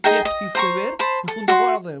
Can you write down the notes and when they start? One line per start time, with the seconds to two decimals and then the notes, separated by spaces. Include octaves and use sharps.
0.04 D#4 G#4 G5 A#5
0.25 D#5
0.55 C5 A#5 C#6
0.99 C5 A5 B5
1.28 A4
1.48 F#4 C6